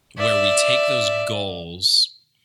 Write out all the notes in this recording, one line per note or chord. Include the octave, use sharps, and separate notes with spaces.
D5 E5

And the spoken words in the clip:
where we take those goals,